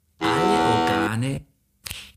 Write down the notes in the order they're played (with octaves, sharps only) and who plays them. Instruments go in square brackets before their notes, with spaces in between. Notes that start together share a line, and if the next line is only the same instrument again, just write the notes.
[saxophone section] E2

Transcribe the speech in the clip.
alle Organe